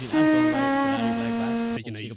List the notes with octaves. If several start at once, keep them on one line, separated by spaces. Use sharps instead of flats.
D#4
C#4
A#3